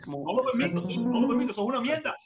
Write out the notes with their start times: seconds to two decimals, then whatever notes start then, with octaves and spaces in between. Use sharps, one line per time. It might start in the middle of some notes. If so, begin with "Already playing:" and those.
0.62 F3
0.73 F3
0.84 F#3
0.97 A#3
1.06 B3
1.14 A#3
1.22 C#4
1.32 B3